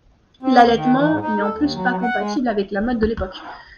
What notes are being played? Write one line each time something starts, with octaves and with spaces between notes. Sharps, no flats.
C4
D2
D#3
E3
G#2
D#4
A4
D#2
F#3
F#3
F#5
G#3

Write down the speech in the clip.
l'allaitement n'est en plus pas compatible avec la mode de l'époque.